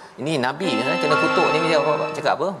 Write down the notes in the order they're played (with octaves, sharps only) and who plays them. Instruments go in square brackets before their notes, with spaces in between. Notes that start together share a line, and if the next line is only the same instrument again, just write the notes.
[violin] C4 [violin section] A5 E6
[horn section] D#3 [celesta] C#6 F6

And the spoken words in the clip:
Ini nabi kan kena kutuk ni dia cakap apa?